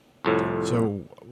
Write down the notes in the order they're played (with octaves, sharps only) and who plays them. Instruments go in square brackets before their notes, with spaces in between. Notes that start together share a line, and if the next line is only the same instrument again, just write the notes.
[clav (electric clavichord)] C2 F2 A2